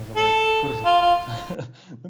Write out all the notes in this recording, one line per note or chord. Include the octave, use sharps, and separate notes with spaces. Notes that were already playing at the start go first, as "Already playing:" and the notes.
A4
F4
F4